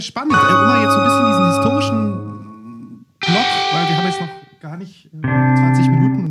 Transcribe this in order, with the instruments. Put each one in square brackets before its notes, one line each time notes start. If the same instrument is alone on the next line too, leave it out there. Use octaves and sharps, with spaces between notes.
[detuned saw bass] G#2 [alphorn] C#4 [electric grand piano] C#6 F#6 [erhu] D#6
[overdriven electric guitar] G4 F#5
[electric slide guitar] C3 D4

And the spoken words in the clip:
spannend. Äh, um mal jetzt so ein bisschen diesen historischen Block, weil wir haben jetzt noch gar nicht, äh, noch 20 Minuten und